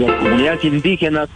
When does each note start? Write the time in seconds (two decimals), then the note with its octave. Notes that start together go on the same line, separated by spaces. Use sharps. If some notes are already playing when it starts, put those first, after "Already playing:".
0.08 F4 A4
0.25 A4 C5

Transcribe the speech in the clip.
comunidades indígenas